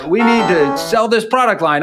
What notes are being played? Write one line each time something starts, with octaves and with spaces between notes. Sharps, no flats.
F#4 A4 A#4 F5
E2 D4 G4 C6 E6 G6
C#4
E3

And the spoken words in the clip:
We need to sell this product line.